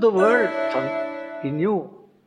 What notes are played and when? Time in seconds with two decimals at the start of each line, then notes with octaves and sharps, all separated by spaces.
0.17 D4 E4 C#5 E5 F#6